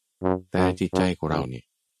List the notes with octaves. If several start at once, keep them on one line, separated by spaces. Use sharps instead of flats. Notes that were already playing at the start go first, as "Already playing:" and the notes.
F#2
F#2
F#2
E2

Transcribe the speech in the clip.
แต่จิตใจของเราเนี่ย